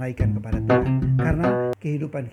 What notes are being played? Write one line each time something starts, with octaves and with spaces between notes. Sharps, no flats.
G#2
A2
B2
C#3
C3
C3
B2
A#2
B2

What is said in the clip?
naikkan kepada Tuhan. Karena kehidupan